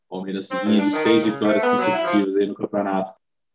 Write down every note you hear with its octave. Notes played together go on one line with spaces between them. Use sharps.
C4
G2
D4
D#3
D#3
C#3
A3
B3
F#3
E4
F3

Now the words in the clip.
O Palmeiras vinha de seis vitórias consecutivas aí no campeonato.